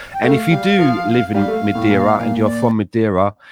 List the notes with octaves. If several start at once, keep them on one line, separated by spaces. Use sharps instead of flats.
G5
A3 F5
G3
F3
G3 F5
A3
A2
A#2
A#2
D5